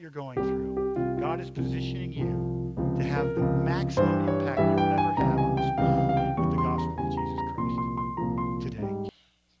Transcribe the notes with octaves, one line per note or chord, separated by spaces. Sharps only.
C2 C3 G3 G4
G4
C2 C3 G3 F4
F4
C2 C3 F3
C2 C3 F3
C#2 C3 F3
A#4
C#2 C3 F3
G2 E3 G3 C5
C#5
G2 E3 G3 E5
G5
G#5
C#2 C3 E3 G3 A#5
G#5
G5
C#2 C3 E3 G3 F5
F5
F5
G5
E2 C#3 E3 G3 C#6
C6
A#5
E2 C#3 E3 G3 G#5
A#5
A#5
C2 A#2 F3 C6
C6
C6
C2 A#2 F3 A#5
C6
G#2 G3